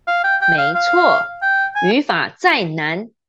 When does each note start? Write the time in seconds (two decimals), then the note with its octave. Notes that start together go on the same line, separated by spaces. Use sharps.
0.07 F5
0.24 G5
0.41 G5
0.58 F5
0.75 F5
1.42 G5
1.76 G#5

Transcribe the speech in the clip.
没错，语法再难，